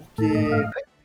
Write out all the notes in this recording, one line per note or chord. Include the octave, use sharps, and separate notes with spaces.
A2 A4
A2 D#5
A2 F5